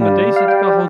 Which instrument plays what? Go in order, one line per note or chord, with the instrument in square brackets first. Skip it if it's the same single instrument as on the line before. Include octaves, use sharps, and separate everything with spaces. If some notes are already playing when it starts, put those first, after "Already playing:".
Already playing: [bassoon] G3 [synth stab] F5
[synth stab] F5
[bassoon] G3 [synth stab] G5
[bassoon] G3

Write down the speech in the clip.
Maar Mhm. deze, die kan gewoon